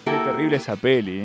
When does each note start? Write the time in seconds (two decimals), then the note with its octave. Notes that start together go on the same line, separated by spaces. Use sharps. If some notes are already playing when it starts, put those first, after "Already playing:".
0.06 A#3 E4 F#4 G4 A4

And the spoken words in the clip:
qué terrible esa peli.